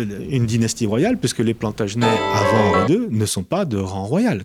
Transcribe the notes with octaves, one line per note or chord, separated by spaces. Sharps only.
B3 C4 D#4 E4 A4 A5
G2 B5
C5 C#5
G#2
F#2 C#6 E6 B6